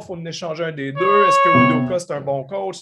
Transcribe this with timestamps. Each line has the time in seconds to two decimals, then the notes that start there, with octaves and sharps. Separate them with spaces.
0.98 C#5
1.53 C3 B3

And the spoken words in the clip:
Il faut en échanger un des deux. Est-ce que Udoka, c'est un bon coach?